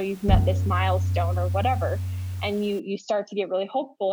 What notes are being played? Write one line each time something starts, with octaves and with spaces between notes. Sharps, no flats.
F#2 B3